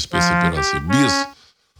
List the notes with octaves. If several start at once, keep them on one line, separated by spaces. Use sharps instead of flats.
F3
G4
C#4